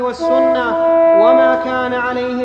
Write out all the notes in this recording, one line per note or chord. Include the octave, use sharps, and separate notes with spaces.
E4
E4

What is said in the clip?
والسنة وما كان عليه